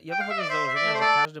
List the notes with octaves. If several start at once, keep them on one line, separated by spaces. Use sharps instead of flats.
G5
F5
E5
D5
C5 E5
E5
D5
A3
C5
A4 D5